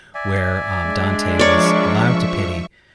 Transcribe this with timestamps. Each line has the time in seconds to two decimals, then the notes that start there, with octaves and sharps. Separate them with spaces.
0.15 D5 E5 G#5
0.87 G#3 D4
1.39 F3 A#4 C#5 D5 E5 C#6